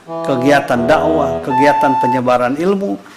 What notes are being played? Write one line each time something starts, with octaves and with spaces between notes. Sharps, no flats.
E3
E2
A5